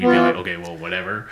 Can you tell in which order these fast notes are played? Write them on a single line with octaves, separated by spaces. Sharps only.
B3 F4 E3